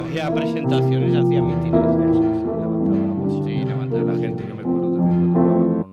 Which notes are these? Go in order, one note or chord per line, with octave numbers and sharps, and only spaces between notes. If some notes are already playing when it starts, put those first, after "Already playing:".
Already playing: E3
A#3 E4
C3
F3 A#3
E2
E3 A#3 E4
A2
E3 A3 E4
G2
D3 G3 D4
C3
F3 A#3 D4 A4
A2
F3 C4
F2
E3 A3 C4 F4